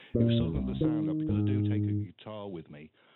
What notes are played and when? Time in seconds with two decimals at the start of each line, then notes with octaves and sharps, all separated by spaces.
0.15 A#2
0.40 E2
0.55 C2
0.81 D#3
1.29 G#2